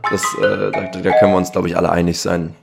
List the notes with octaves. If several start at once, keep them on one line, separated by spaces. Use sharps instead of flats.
G#5 C6 E6 A6
C6 D#6 B6
C5 F#6 F7
E5 G#5 D7
D#5 F#5 G#5